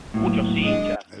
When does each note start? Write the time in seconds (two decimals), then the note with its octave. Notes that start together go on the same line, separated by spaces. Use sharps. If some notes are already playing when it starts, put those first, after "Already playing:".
0.14 A2 F#3 A#3 B3
0.63 G#3 D4 D#5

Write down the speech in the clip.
muchos hinchas.